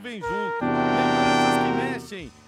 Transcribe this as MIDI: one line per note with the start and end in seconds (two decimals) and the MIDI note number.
0.22 0.57 70
0.62 2.06 40
0.62 2.08 48
0.62 1.72 62
0.62 2.08 66
0.62 2.08 70
0.62 1.89 79